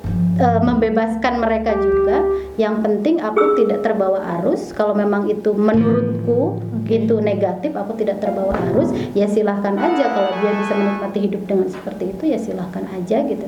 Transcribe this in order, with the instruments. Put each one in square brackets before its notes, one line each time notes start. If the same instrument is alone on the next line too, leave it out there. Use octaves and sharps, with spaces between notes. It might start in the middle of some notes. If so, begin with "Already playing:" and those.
[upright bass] G2 F3
C#2
[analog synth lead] G4
[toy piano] G#4 E6
[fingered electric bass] A2 F3 [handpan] D3 E3
[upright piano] F5
A3
C3
E1
D2
[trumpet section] G#3 A#3 E4 A4 F#5
A3 G#4 A4 B4 G#5 C#6